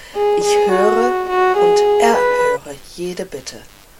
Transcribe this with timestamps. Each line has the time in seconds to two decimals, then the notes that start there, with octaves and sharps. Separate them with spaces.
0.16 G#4
0.45 G#4
0.72 F#4
1.29 F#4
1.57 G#4
2.14 B4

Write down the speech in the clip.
Ich höre und erhöre jede Bitte